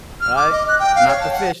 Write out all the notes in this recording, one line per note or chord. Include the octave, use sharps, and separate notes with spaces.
F6
D6
D#5
F#6
G5
F5
C#5
A5
F#5